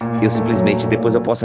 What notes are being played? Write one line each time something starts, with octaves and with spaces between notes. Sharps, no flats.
A#2
A#2
A3
F#3
A3
A#2
F#3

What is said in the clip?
eu simplesmente, depois eu posso